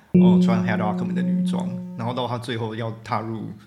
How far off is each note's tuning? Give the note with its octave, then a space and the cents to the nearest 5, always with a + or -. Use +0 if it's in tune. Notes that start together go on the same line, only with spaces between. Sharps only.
F#3 -40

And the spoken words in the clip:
哦穿 Head Rockman 的女装，然后到他最后要踏入